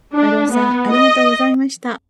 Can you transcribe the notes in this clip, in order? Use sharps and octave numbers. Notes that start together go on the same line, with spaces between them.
D4
B3
D#5